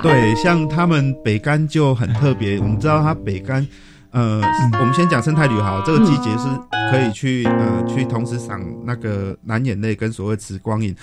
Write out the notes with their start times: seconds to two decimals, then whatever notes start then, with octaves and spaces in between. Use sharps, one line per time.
0.06 D#4 A#4 A#5
2.15 G2
2.61 A#1 G#2 B2
4.42 D#4
4.73 F4 C#5
5.30 G3
5.94 B3
6.73 A2 F#5 G#5
7.45 A#2 C4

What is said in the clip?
对，像他们北干就很特别，我们知道它北干，呃，我们先讲生态旅游好，这个季节是。可以去呃去同时赏那个蓝眼泪跟所谓紫光影。